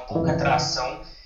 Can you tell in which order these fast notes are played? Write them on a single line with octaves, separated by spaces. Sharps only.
G#2 E3 F2 C#3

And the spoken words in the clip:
pouca atração